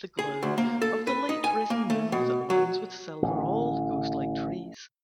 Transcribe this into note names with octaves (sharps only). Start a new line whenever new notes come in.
G#4
D2
A#3
A4
B4
D#4
G#5
A#3
A3
B2
F#3
A1 D3